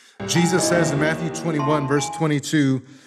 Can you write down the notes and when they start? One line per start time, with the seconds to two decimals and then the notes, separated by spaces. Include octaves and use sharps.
0.20 C2
0.36 E4 G5 G#5
0.58 G#1 E4 D#5
0.73 D#2 D#3 E3 E5
1.59 E5 A5 C6
1.97 G#5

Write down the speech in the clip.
Jesus says in Matthew 21, verse 22,